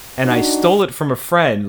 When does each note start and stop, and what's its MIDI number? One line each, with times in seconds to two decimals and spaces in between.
0.25 0.71 62
0.25 0.71 63
0.25 0.71 66